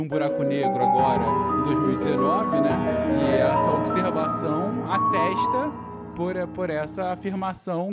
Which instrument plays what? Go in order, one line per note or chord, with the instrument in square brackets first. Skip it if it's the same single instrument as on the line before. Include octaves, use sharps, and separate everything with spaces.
[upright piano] D#3 [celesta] C#5
[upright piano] B3 [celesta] C#5
[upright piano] G3
[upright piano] G3 [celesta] G5
[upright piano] G3 [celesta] G#5
[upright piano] E2
[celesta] A#5
[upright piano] E2
[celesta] B5
[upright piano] G3
[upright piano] D#3 [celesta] D#6
[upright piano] D#3
G3
B3
[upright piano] G3 [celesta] C#6
[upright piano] B3
[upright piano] D#3 [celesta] E5
[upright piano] E2
[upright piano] A#3 [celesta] D#5
[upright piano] D#3
[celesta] C#5
[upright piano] A#1 [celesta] C#5
[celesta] D#5
[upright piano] A#3
[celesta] A#5
[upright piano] G#2 [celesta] B5
[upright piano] D#3
[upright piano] A#3 [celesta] E6
[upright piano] A#1
[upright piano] A#1 [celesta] D#6
[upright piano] G#2
A#1
A#3
[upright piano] G#2 [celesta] C#6
[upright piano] G#2
[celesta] A#5
[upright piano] A#3
[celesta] B5
[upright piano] A#3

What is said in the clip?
um buraco negro agora em 2019, né? E essa observação atesta por, por essa afirmação